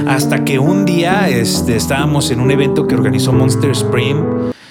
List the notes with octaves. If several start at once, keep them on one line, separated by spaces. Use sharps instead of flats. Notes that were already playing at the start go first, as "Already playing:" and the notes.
Already playing: D3
A#3
D4
F#3
E2
D#3
G3
C3
A2
G#3
B3